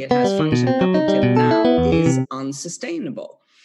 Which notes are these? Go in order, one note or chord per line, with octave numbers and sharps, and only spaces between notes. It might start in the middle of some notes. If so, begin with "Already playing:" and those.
B3
G3
D#3
B2
C4
F#3
D#4
G3
B2
A4
E4
B3
E2
E3
C3